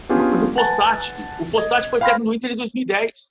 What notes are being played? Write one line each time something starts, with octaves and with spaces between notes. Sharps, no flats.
B3 C#4 D4 F4 G4 G#4
B4 F#5 G#5 A5 A6
D#5 G#6
F5 G5 B5 C6 F6 A#6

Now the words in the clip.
mas o Fossati, o Fossati foi técnico do Inter em 2010.